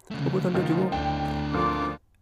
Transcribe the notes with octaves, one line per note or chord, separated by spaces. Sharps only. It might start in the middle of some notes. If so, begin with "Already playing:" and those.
C#3 A3
D#3 F3
D2 D4 E4 G5
A#2 D3 F3 F4 D6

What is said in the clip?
Mm. Οπότε λέω και εγώ